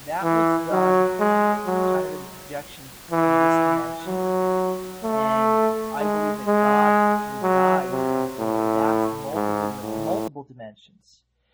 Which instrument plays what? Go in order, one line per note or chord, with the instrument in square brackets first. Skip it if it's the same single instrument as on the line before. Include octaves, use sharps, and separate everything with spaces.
[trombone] E3
F#3
G#3
F#3
E3
F#3
A3
G#3
G#3
F#3
C3
A2
G#2
A2